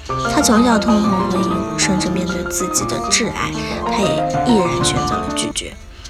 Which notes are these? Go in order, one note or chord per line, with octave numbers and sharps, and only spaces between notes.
C3 D6
A#3 F6
G1 F6
G2 D#6
F2 F6
F2 D#6
A#2 D6
A#5
G3 C6
A2 D6
A3 D#6
D#3
D#2
A2
G3
F3 F6
F3 F6
D#4 D#6
D#6
A#2 D6
A#3 D6
D#6
G3 D6
D#2
D#3
A3
A#1
C6
A#3 A#5
F5
D#3 D#5
C4 F5
D3 F5
F3 A#5
C6
A#2 D6
D3 C6
D3 D6
A3 D#6
D4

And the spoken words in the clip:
他从小痛恨婚姻，甚至面对自己的挚爱，他也毅然选择了拒绝。